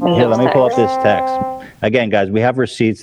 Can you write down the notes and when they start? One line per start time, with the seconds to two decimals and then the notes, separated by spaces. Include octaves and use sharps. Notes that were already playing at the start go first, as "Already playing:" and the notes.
Already playing: F3
0.25 G3
0.66 A#3
0.73 C4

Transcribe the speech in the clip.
those let me pull up this text. Again, guys, we have receipts.